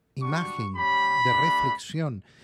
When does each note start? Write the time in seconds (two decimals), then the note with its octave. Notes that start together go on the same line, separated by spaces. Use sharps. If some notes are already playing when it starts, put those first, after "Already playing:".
0.21 G3 D4 F#4 C#6
0.76 G3 C#4 G4 B5
1.30 A3 D4 G4